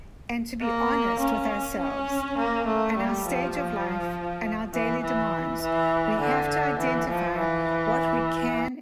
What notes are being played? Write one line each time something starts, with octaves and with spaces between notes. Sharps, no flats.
A#3
C#4
C#4
A#3
A3
G3
F3
F3
E3
E3
E3
D3
E3
F3
E3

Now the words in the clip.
and to be honest with ourselves and our stage of life and our daily demands. We have to identify what we can